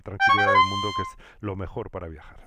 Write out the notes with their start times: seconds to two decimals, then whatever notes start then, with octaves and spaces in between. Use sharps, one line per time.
0.21 G5
0.29 C#6
0.38 G5
0.46 C#5
0.55 C6